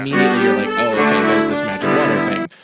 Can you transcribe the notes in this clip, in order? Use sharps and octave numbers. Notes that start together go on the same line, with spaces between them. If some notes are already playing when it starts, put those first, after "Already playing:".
G3 B3 D4 F#4
G4
A4
D3 A3 D4 F#4
E4
D4
D3 G3 B3 E4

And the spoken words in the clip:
immediately you're like, oh, okay, there's this magic water thing.